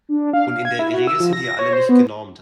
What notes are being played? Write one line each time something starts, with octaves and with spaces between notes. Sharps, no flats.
D4
F5
F5
G#6
E4
F#4
E6
F3
A#6
C#5
C5
B3